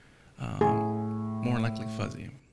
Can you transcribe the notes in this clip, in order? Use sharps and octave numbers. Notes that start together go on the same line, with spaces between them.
A2 G#4